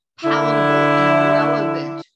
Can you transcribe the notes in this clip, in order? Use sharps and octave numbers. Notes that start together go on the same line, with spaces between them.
D3 E4